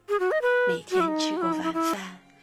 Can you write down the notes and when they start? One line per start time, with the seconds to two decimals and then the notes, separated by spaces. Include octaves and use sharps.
0.09 G#4
0.20 F#4
0.31 D#5
0.42 B4
0.92 F#4
1.00 E4
1.08 D#4
1.37 F#4
1.42 E4
1.53 D#4
1.63 E4
1.74 E4